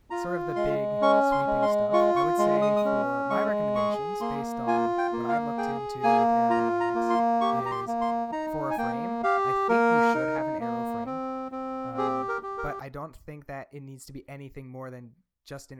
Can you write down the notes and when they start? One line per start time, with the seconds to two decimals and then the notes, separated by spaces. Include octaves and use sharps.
0.10 F4 A#5
0.56 G#3 C6
1.01 C#4 C#6
1.32 C6
1.47 G#3
1.62 C6
1.93 F4 C#6
2.16 C#6
2.38 G#3 C6
2.62 D#6
2.76 D#6
2.85 C#4
3.30 G#3 C#6
3.75 G#4 C#6
4.21 A#3 C6
4.67 F4 G#5
4.98 G5
5.13 A#3
5.29 F5
5.58 G#4 G5
6.03 A#3 G#5
6.50 F4 A#5
6.80 A#5
6.95 A#3
7.10 C6
7.41 G4 C#6
7.66 A#5
7.71 C6
7.87 A#3
8.01 C6
8.32 D#4 A#5
8.71 G#5
8.78 A#3 G5
9.23 G4 F5
9.69 A#3 A#4
10.14 D#4
10.60 A#3
11.06 C4
11.52 C4
11.98 G4 G#4
12.28 A#4
12.43 G4
12.58 A#4